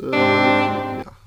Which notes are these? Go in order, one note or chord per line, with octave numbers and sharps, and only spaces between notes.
G#2 C3 C4 D4